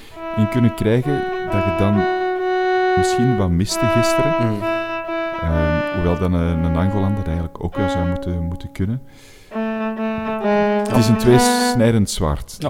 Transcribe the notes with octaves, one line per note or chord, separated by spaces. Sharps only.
E4
F#4
E4
F#4
F#4
E4
E4
E4
D4
C#4
C#4
A3
A3
G#3
A3
B3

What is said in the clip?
in kunnen krijgen, dat je dan misschien wat miste gisteren. Mm. Ehm, hoewel dan een, een Angolan dat eigenlijk ook wel zou moeten, moeten kunnen. Het is een tweesnijdend zwaard, Ja.